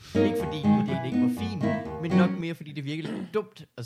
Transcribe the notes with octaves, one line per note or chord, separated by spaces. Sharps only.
A#3 D#4 A#4 C#5
D#2
D#3 G#3
E3
B3 D#4
F#2
D#3 A#3 E4
D#2
D#3 F#3 C#4